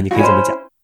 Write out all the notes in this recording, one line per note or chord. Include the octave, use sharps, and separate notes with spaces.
C#4 E4 F#4 C5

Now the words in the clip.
你可以这么讲。